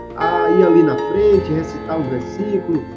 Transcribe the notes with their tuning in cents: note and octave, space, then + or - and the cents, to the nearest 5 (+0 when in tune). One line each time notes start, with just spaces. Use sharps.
G#4 +35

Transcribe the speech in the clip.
a ir ali na frente, recitar um versículo,